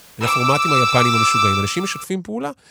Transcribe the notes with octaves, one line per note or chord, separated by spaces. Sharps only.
D6 E6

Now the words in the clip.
לפורמטים היפנים המשוגעים. אנשים משתפים פעולה,